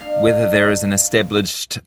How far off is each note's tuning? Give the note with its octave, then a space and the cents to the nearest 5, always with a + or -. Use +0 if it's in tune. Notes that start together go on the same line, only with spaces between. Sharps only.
D4 +40 F5 +0